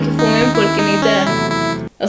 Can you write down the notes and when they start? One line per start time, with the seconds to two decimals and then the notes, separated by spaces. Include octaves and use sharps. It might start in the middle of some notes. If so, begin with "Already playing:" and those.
Already playing: D#2 D#3 G#3 C#4
0.19 D#4
0.55 E4
0.79 D#4
1.02 C#4
1.26 E2 C3 F#3 A3 E4
1.50 E4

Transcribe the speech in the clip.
que fumen porque neta, o